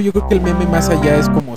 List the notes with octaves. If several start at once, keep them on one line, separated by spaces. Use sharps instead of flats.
C2
G3
C3
A#3